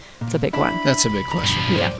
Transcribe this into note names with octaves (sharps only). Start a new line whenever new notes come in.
A#2
D4 E4 B5
A#5
G2 B2 F3
C5 D5